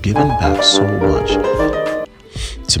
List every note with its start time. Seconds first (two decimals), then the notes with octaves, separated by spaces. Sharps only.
0.15 D3 G#5
0.29 G#5
0.44 G2 F5
0.59 D5
0.73 G2
1.01 G2 A#4
1.15 G#4
1.29 G2 G#4
1.44 C5
1.59 D#3 D5
1.73 D#5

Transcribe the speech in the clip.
given back so much to